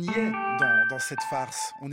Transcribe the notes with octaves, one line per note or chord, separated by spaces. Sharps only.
A3
G4
G6
A5